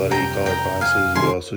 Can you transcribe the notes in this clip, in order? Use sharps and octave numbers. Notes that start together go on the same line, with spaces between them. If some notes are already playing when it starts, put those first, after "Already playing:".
Already playing: F2 C3 G3 C#4
G5 A#5
G5 A#5
F5 G#5
C3 D#3 G3 G#5 C6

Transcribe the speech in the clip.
lot of e-collar classes. We also